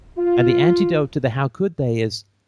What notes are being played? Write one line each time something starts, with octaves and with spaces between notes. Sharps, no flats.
F4